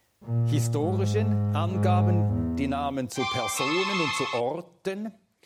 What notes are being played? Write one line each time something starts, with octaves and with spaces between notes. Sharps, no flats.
A#2
G#2
G#2
E2
G5 C6 D6
A5 C6 C#6 D#6 E6